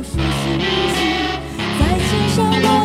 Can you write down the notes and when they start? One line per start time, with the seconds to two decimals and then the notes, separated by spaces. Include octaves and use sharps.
0.18 C#2
0.59 F3 G4
0.94 F#4 G4
1.59 G#2 F3
1.99 C#3 G#3
2.52 C4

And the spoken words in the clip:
在千山万